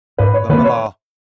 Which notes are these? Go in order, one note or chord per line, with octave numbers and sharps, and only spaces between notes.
G#2 B4
C#5
D#3 A#3 B4
C#5